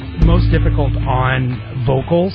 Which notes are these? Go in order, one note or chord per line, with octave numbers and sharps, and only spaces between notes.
A1 D3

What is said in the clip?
most difficult on vocals.